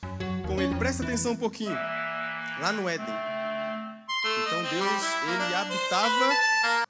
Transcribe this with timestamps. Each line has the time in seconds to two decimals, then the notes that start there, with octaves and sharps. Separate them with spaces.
0.03 F#2
0.20 F#3
0.44 D#2
0.57 C#4
0.72 F2
1.02 E3
1.66 E3 A#3 E5
2.97 A3 C4
4.09 C6
4.24 A3
4.46 D#5
4.63 C4
4.80 G3
5.02 E4
5.27 A#3
5.39 D4
5.70 C5
6.03 B4
6.30 A5
6.63 A#3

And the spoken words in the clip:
com Ele. Presta atenção um pouquinho. Lá no Éden, então Deus, ele habitava